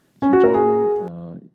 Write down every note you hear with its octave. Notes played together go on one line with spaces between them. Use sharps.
C#4
F#4
A#4
G#4